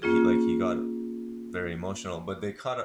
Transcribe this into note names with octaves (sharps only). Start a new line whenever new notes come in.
A#3 C#4 F4 G#4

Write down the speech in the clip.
he like he got very emotional, but they cut